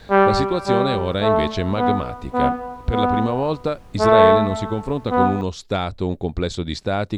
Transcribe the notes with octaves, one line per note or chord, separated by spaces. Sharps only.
G3
G3
A3
B3
B3
B3
A3
B3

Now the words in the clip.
La situazione ora è invece magmatica. Per la prima volta Israele non si confronta con uno Stato, un complesso di Stati,